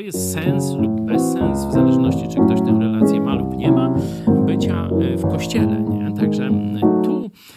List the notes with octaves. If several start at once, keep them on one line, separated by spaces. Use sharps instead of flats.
F#2
C#3 F#3
A2
E3 C4 F#4
C#2
C3 E3 C4
A1
A2 F#3 C#4
A2
E3 G#3 C#4 G#4
C2
C3 F#3 C#4 E4
A1
G#2 D#3 F#3 C4
F#1
F#2 E3
A1
A2 G#3
G#2
D#3 G#3
G#2
F#3 A3 D#4 F#4